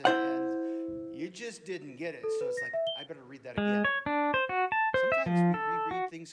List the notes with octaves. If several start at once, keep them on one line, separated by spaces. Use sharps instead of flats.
E4 C5 F#5
A4
B4
A#6
E5
G7
G#3
C#5
D4
C5
F#4
A5
C5
E5
F3
A4
F#4